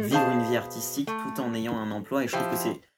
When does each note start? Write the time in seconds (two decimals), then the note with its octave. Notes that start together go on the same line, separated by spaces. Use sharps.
0.11 B2 G#4 C5 F5 A5
1.07 A3
2.33 F3 E4 G4 C5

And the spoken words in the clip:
vivre une vie artistique tout en ayant un emploi et je trouve que c'est